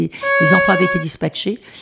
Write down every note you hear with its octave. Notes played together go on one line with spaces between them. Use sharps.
C#5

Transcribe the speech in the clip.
les, enfants avaient été dispatchés.